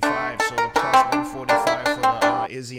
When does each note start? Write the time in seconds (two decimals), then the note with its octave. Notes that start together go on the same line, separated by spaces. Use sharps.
0.03 D3 A3 D4
0.40 A4
0.58 A#4
0.76 E3 A#4
0.79 A3
0.93 C4
1.12 D4
1.49 D3 G3 A#3 D4
1.67 E4
1.86 D4
2.03 C4
2.21 C3 E3 G3 D4